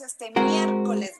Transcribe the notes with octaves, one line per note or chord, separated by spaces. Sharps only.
G#3 C4 F#4 A#4